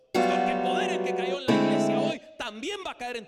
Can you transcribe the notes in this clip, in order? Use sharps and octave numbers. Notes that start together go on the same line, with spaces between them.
F#3 G3 A3 B3 F4 F#4
D3 G#3 A3 C4 E4